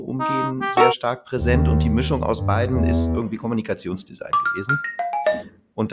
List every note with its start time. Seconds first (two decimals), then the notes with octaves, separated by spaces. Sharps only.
0.20 D#4
0.62 G4
0.77 F#4 A4 A#4
1.39 D#2
2.36 G2
2.69 E2
4.33 D6
4.46 F6
4.69 F6
4.84 A#6
4.99 F5
5.13 G#5
5.27 D#5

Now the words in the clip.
umgehen sehr stark präsent und die Mischung aus beiden ist irgendwie Kommunikationsdesign gewesen. Und